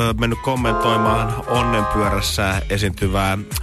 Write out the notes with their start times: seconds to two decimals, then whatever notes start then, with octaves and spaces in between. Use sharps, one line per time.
0.33 B5
0.64 A3 F4 G#4 C5 F5
1.19 G4 G#4
1.47 G4 C5 D#5 G#5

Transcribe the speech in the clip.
mennyt kommentoimaan onnenpyörässä esiintyvää